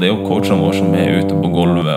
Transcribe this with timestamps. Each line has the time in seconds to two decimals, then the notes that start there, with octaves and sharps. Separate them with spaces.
0.14 G2
1.46 F2